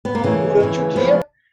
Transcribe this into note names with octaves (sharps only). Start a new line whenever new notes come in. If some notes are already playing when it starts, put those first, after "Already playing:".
B3
A#3
C#3 E3 A3
C#3 E3
C#3 F3 B3